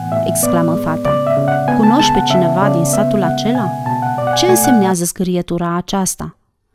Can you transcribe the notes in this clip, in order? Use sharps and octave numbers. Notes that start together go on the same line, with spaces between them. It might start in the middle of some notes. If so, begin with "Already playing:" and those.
Already playing: A2 E3 B3 F#5 G#5
A2 E5
B3 D5
G#3
C#3 D5
E5
C#3
F#5
B3 G#5
A5
G#3 A5
F#5
C#3 E5
C#3 D5
B3 E5
G#3 F#5
B2 G#5
B2 A5
F#5
B2 D5
F#5
G#5
A3 G#5
F#5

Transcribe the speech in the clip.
exclamă fata. Cunoști pe cineva din satul acela? Ce însemnează scârietura aceasta?